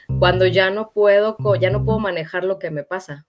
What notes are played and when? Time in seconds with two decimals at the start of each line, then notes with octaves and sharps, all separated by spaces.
0.09 C2 C3
0.33 A#2
1.40 C3
1.48 A#2
1.71 C2 C3
1.89 G3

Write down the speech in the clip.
cuando ya no puedo, ya no puedo manejar lo que me pasa.